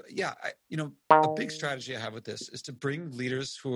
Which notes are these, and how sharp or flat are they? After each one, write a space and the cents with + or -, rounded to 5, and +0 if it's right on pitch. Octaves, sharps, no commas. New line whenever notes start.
D#3 -5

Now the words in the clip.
Yeah. I, you know, a big strategy I have with this is to bring leaders who